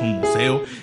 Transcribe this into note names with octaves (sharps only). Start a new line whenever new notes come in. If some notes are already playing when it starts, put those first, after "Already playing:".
Already playing: E4
G#4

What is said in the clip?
un museo,